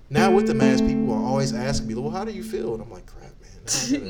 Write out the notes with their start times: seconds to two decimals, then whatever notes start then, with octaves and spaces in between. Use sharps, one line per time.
0.17 A3
0.62 A3 C4